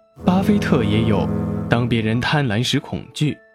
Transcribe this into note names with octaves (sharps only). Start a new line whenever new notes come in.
E2 G#2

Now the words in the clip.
巴菲特也有“当别人贪婪时恐惧，